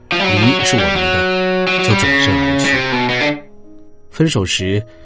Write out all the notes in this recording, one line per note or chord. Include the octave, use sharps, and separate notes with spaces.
F3
G3
F#3
F3
F#3
F#3
G3
F#3
F#3
F#3
G3
C#3
C#3
C3
B2
B2
D3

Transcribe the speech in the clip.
“离是我离的”，就转身而去。分手时，